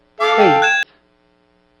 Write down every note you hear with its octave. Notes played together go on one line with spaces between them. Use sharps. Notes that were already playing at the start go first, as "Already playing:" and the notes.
A4 F5 D6
G5
F#6 G#6 E7